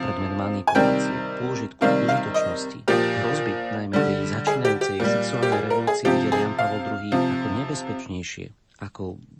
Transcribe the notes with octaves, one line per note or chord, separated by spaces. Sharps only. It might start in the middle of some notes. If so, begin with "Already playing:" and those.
Already playing: C3 F3
G#5
C3 D#3 G3 G5
C3 D#3 G3 F5
F5
D#5
A#2 F3 G4
D3 G3
G#4
G4
G4
A#2 G3
G4
G#4
A#4
G#4
C3 F3 G4
G#4
F5
C3 F3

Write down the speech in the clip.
predmet manipulácie, pôžitku, užitočnosti. Hrozby najmä tej začínajúcej sexuálnej revolúcie videl Jan Pavol II ako nebezpečnejšie ako